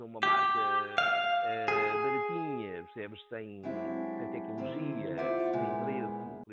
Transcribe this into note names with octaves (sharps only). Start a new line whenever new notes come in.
G4
F5
G#4
F#3 G#3 C4 D4 E4 G4
D3 D#3 C4 E4 C5
E4 F4 C5 D5 E5 F#5
A#2 G#3 B3 E4